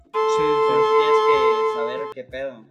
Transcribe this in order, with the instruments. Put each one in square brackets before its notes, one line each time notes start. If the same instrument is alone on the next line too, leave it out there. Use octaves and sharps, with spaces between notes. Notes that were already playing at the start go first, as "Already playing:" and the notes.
[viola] A4 C6